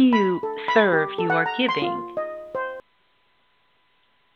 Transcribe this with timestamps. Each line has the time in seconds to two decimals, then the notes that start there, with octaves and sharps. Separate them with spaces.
0.13 B5
0.43 A4
0.68 B5
0.93 G4
1.18 A4
1.30 F#5
1.46 A#5
1.69 C6
1.82 F4
2.17 D#5
2.55 C5